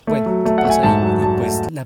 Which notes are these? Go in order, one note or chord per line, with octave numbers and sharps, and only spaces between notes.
A3
F#3
A3
F#5
A3
G#5
G#2 A5
F#3
F#3 A5
A3